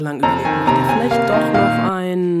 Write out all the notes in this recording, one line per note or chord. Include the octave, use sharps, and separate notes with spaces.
F2 A#5
D#3 G#5
C3 A#5
C3 G#5
A#3 F5
D#3 D#5
A#2 F5